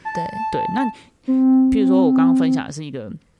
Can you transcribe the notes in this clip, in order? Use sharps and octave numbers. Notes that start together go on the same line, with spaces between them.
A5
C4